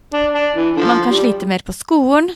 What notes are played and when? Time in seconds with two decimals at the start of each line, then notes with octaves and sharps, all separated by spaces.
0.13 D4
0.34 D4
0.56 E3
0.77 D3 F3
1.09 G3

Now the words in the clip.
man kan slite mer på skolen.